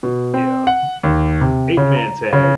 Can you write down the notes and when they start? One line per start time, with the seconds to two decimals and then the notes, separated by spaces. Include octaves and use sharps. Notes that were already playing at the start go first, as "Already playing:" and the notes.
0.03 B2
0.34 C4
0.67 F#5
1.03 D#2
1.41 C3
1.77 C#3
1.96 A#5
2.33 C#3